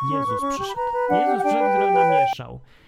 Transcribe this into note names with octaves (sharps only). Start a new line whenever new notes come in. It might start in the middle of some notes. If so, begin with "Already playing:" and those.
Already playing: C#6
C#4
B4
C#4
G4
B5
B4 A#5
B4
D4 F#5
G4
F#5
D4 G5
B4
G4
B4
C#5